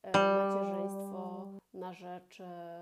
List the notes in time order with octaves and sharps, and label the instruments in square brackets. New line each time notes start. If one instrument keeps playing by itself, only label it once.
[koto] G3